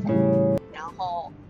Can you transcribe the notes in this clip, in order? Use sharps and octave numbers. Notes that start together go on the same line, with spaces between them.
A2 C#3 E3 G3